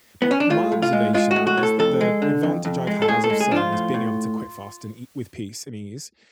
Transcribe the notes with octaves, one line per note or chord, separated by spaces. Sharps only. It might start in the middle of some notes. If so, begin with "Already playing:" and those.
B3
C#4
D4
A2 F4
A2
F4
G#3
G#3 F4
F#4
A2
F#4
A2
A4
F2 A4
G#3
D3
F2
F2
G#3
A4
A2 G#4
A4
G#3
G#4
F3 D4 F4
A2
A2